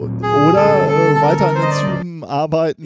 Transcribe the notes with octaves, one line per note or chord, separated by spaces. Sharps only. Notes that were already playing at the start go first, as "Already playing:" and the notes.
Already playing: A#2 F#3 A3 C4
G#4
D3 G3 A#3 C#4 A4
A4
A4
A#4
A#4
C5
D#5
D5
C#3 G#3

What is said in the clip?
oder äh, weiter an Enzymen arbeiten.